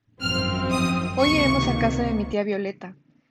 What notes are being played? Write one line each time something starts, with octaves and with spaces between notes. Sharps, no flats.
G#1 F#2 F3 C4 F6
D#6
C#2 C3 D#3 A#3 C#6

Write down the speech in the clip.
Hoy iremos a casa de mi tía Violeta,